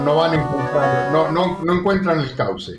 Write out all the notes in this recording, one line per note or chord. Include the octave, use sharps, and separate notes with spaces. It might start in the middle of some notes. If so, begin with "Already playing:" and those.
Already playing: B3
D4
F#4
B3 D5
C#5
B4
C#4 F#4 C#5
G3
G3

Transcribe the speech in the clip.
No, van encontrando, no, no, no, encuentran el cauce.